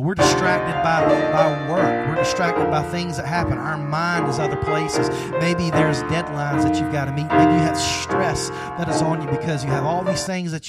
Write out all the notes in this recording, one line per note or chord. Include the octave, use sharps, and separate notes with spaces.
D2 C3 F3 D5
D#5
F5
D#2 D3 F3 D#5
D5
D#5
D5
A#1 A#2 F3 D5
C5
G#4
F2 D3 F3 A#4
G#1 G#2 F3
C2 A#2 F3 G#4
G4
G#4
D2 C3 F3 A#4
C5
D2 D3 F3 D#5
F2 D#3
F2 C3 D#3 F5
C2 C3 F3
D#2 D3 F3 D#5
A#4
D2 C3 F3
D5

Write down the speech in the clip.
We're distracted by by work. We're distracted by things that happen. Our mind is other places. Maybe there's deadlines that you've got to meet. Maybe you have stress that is on you because you have all these things that